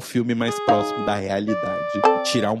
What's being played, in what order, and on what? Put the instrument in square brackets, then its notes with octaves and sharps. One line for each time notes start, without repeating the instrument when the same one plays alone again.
[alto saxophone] G#4
[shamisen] F#3 D#4 F5
[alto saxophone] D5
[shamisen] C4 A4